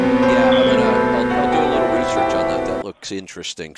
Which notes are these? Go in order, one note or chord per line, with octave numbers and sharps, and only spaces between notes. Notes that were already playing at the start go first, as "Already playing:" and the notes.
Already playing: C2 B2 F#3 B3 C4 B4
C4 C5
A3 A4
B3 B4
F#4 F#5
G4 G5
E4 E5
E4 E5
G4 G5